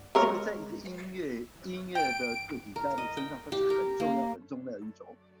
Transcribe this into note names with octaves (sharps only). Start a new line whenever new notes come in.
G#3 A#4 C#5
G5 D7
A#4
D#5
G5
G4
A#4
A#3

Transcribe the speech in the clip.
这个在一个音乐音乐的作曲家的身上，它是很重要、很重要的一种